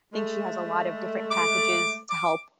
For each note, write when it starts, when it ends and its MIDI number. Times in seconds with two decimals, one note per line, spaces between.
0.13 1.98 56
0.13 1.98 57
1.31 1.93 86
2.10 2.38 86